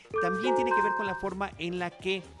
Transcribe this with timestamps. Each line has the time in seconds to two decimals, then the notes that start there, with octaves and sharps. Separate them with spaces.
0.14 A4 D6 G6
0.44 F#4 C5 G#5 A#5
0.71 A#5 C6 G6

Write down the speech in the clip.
también tiene que ver con la forma en la que